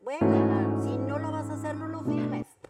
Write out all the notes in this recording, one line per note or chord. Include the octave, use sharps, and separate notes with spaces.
G#2 E3 A3 C#4 F#4
B2 A3 D4